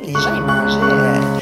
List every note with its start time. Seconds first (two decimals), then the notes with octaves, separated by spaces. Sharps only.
0.15 C#2 C#6 F#6
0.37 C#2
0.48 C#6 F#6
0.59 C#2
0.82 C#3 C#6 F#6
1.04 C#3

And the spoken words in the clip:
Les gens, ils mangeaient euh,